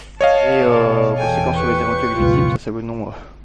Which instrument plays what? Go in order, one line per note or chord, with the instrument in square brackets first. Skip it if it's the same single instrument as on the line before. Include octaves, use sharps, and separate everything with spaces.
[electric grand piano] C#5 D#5 F5 [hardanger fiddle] A5
[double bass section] B2 [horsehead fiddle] G#4 D5
[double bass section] E2 [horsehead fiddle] A4 G5 [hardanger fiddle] G#5
[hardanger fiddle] G4 C#6 [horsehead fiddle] B4
[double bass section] C#2 F#2 B2 [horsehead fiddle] F4 B4